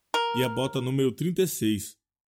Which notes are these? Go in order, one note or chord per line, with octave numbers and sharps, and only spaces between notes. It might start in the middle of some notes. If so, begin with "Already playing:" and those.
A#4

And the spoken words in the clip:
e a bota número 36,